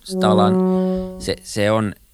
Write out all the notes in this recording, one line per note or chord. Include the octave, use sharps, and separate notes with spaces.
F#3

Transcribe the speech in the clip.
tavallaan se, se on,